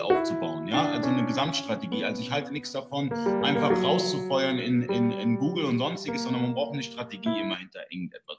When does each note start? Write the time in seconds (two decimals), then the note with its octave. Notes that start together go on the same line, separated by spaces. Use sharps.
0.10 F#4
0.15 E4
0.74 D4
1.03 C#4
1.92 B3
3.11 A#3
3.26 G3
3.41 A#3
3.55 A#3
3.70 F#3
4.89 G3
6.08 A#3
7.26 E4